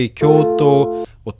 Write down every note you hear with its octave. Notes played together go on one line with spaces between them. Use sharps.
A3 F4 A4